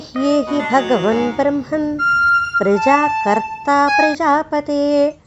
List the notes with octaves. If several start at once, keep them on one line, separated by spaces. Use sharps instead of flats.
D#5
B2
D4
F#3
G#2
F6
A5
G#5